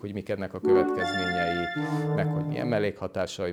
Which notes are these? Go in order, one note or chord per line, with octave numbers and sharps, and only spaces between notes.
A3 D4 F#4
F5 A6
D3 D#3